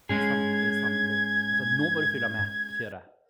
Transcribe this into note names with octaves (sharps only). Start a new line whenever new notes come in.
G#2 G#3 C#4 G#4 G#6